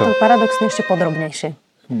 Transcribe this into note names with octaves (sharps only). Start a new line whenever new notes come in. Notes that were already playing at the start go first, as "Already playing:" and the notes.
Already playing: C5
D#5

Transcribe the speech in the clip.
ste to paradoxne ešte podrobnejšie.